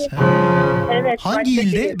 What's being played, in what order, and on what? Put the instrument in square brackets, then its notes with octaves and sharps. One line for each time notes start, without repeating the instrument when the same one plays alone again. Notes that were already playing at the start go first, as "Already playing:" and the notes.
[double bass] C#3 F3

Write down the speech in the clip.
Evet. Ha. Evet, Hangi ilde şehirde.